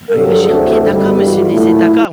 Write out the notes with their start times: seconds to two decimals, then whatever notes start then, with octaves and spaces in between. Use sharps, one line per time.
0.08 A#4
0.14 G2 D3 F#3 A4
0.43 G#4
0.48 D2 C3 E3 A3 D4 A4
0.82 G#1 G2 D3 G3 A4
1.15 G2 E3 G3 B3 G4
1.26 F#4
1.38 F4
1.49 A#2 F#3 A3 E4